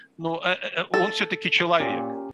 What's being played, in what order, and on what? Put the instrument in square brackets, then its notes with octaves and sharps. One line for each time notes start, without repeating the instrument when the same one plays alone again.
[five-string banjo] A4
[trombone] A#2 [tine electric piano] C#4 G4 A#4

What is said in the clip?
но он все-таки человек.